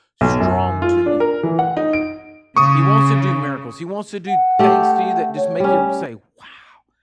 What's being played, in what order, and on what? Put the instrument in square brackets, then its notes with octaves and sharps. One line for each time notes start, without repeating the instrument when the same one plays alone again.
[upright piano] B1
F#2
F4
D4
A#4
E3
F#5
D#4
D7
[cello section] C#3 [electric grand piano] C#6 D#6
[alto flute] F#5
[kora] A3 G4
[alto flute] C#5
[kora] G3 C#4